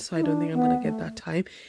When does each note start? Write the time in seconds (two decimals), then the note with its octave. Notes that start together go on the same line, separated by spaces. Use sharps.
0.16 E4
0.24 D4
0.53 B3
0.82 A3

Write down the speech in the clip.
So I don't think I'm going to get that time.